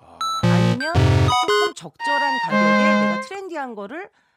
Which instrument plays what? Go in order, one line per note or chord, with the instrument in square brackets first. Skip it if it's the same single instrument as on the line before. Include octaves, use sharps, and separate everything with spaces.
[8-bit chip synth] E6
A#2 F3
G6
F2 G#2 C3
F#5 B5 D#6
G#4 C6 F#6
[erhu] A#5
[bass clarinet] G#3 [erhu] C5